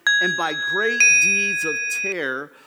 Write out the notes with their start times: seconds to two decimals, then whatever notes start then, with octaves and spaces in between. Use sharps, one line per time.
0.07 G#6
1.00 D#7